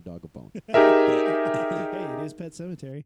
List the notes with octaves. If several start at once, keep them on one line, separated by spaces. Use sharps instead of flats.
D#4 G4 G#4 A#4 E5